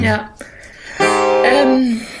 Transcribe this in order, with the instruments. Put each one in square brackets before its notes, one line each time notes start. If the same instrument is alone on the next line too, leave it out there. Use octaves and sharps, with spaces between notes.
[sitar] G#2 G4